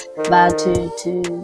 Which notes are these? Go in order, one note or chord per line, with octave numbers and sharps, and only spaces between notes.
D#3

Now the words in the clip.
bah, te, te,